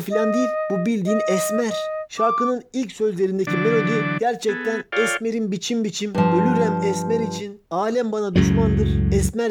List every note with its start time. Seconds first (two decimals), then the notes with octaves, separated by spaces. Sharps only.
0.10 D#5
1.06 D#5
1.69 D#5
2.18 D6
3.47 D3 E3 F#3 D4 D5
4.49 B3 G#4 A4
4.92 F4 A4 C#5 D5 F5 G5
6.14 G2 F3
8.36 C#2 F#2 A2 F#3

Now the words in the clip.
falan değil. Bu bildiğin Esmer. Şarkının ilk sözlerindeki melodi gerçekten Esmer'in biçim biçim, ölürem Esmer için, alem bana düşmandır, Esmer